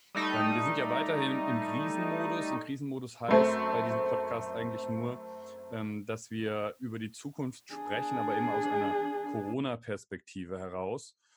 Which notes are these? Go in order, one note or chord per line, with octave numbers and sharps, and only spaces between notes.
G3 A3 D#4
F#2 A3 C4
D4 G#4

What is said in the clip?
Ähm, wir sind ja weiterhin im Krisenmodus. Im Krisenmodus heißt bei diesem Podcast eigentlich nur, ähm, dass wir über die Zukunft sprechen, aber immer aus einer Corona-Perspektive heraus.